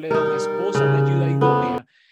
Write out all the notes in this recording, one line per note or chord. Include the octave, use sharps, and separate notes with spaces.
G3 D#4 A#4
C#3
F2 B3